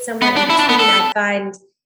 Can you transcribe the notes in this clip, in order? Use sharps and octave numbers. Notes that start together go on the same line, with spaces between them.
B3
D4
E4
D4
B3
A4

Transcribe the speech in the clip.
somewhere in between, I find